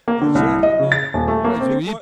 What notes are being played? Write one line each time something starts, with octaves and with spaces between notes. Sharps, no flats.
A#3
D3
C2
D#5
C#3
A6
D#1
A3
A#3
C4